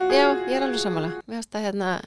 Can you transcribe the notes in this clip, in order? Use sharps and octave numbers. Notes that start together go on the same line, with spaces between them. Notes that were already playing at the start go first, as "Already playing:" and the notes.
Already playing: F4 F#4
G#4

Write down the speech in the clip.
já, ég er alveg sammála, mér finnst það hérna